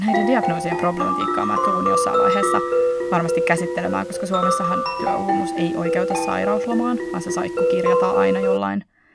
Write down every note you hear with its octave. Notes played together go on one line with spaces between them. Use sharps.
G5
F4 F5
C5 G5
F4 A5
D4 D6
E6
F4
D6
C5 C6
D6
B4 D6
B4 E6
E6
F4 D6
B4
F4
B4
F4
C5
C5
E6
C5 D6
D6
C5
B5
F4
G5
E4 G5
E4
B4
G5
E4 A5
B4
E4
F4
F4
B4
B4 C6
B4
B4